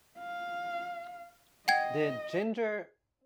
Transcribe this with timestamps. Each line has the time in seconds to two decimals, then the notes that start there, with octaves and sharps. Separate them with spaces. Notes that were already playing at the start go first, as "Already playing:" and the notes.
0.19 F5
1.68 D#5 F#5 G5 G#6